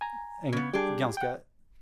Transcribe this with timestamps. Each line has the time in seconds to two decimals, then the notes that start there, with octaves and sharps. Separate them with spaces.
0.01 G#5 A#5
0.53 C#3 B3 G#6
0.73 G3 D4 G4 G#4
1.17 F#5 G5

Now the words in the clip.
en ganska...